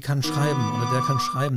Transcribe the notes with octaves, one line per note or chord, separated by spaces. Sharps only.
D#3 B3 D6